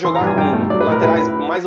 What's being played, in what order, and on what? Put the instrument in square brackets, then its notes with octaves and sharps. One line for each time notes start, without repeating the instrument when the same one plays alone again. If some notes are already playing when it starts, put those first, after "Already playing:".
[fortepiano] E3 C6
A#5
G2
G#5
G2 G5
A3
F#3 D5
B4
A2
A#4
A2 B4